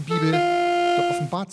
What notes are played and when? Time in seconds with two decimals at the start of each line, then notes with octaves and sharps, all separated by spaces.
0.10 A4
0.33 F4